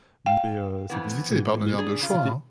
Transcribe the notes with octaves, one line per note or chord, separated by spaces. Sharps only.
F5 G5
F2 E3 B3
D4 G#4
C#3 F4